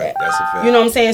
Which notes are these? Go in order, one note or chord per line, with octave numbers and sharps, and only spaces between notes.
G5 A5 D#6 F6 G6